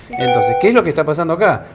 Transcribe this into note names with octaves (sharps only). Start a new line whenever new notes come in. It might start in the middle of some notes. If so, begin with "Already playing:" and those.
F#5
B4
G5